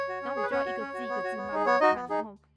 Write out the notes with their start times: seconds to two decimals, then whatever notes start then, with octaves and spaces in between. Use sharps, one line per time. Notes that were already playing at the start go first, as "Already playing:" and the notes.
Already playing: C#5
0.09 F#4
0.22 C#4
0.36 G#4
0.43 B4
0.51 C#4 C#5
0.66 F#4
0.80 C#4
0.94 F#4
1.09 B3
1.24 F#4
1.37 B3
1.52 D#4 G#4
1.66 B3 C#5
1.81 D#4 F#4 D#5
1.95 B3
2.10 D#4 G#4